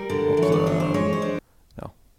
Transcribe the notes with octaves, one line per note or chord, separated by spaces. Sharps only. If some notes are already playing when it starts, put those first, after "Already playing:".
Already playing: G3 A#4
D3
E3
C#5
D5
D4 C#5
C5
G#3 C#5
C5
D4